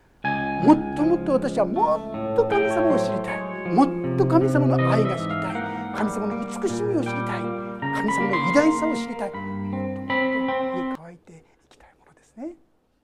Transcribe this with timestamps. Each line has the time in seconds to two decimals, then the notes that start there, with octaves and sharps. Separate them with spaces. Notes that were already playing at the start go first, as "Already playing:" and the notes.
0.24 C#2 G#5
0.62 C#2
0.99 F3
1.38 C#2
1.76 A3
2.14 A2
2.51 A2 G5
2.71 C#5
2.90 F#3 C5
3.28 G#3 C#5
3.65 F3
4.04 C3
4.41 C3
4.79 E3 D#5
5.05 E5
5.18 G#2
5.30 F5
5.50 G5
5.55 A#3 F#5
5.94 G3
6.31 A#3
6.69 A#2
7.06 G3 G5
7.44 A#3
7.82 C#3 A#5
8.08 B5
8.20 A#3
8.33 C6
8.59 A#3
8.96 A#3
9.34 G2 B5
9.73 C4
10.10 C4 B5
10.49 C4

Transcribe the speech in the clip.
もっともっと私はもっとと神様を知りたい。もっと神様の愛が知りたい。神様の慈しみを知りたい。神様の偉大さを知りたい。もっともっと上乾いていきたいものですね。